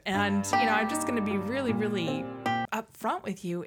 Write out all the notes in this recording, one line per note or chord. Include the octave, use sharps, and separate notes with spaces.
G2
A#3 G4
D#4
G3
A#2
C4
A#2 G4